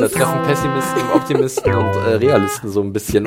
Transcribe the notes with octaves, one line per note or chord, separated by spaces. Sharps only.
E3 C4
G2 B4
G#4